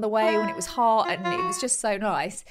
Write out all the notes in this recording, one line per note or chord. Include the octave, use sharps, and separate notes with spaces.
F4
E4
F4
F4
F#4